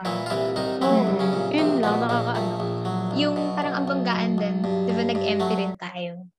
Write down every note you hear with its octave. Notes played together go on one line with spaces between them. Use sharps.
A#2 E3 E4
F4
C2 E3 E4
C2 D#3 D#4
E3 F#3 E4
C2
C#3 C#4
A#2
A#1 C3 C4
A#1 B2 B3
A#1 A#2 A#3
A#2 A3
A#1
F#3
B1
B2
B1
B1
B1
B1
G2
G2
G2
F#3 A3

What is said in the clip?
mo. Oo. Mm-mm. Yun lang, nakakaano. Yung parang ang banggaan din, di ba nag-MP rin tayo.